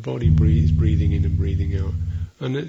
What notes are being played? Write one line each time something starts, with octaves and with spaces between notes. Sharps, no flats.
F#1 D#2